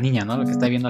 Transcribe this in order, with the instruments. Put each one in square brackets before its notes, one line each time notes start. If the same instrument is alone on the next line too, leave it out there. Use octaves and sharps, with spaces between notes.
[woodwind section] C#3 G3 B3